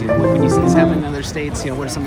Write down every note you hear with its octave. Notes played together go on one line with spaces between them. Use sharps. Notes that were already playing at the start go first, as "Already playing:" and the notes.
Already playing: A2
D5
E3
C5
F1 A4
G4
F2 F4
E4